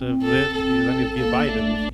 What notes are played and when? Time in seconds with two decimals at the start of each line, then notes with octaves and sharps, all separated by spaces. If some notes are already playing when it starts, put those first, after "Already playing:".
Already playing: C4
0.22 A4
0.53 C4 A4
1.17 A#3 A4
1.49 A3 D4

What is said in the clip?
äh, wird, wie sagen wir, wir beide würfen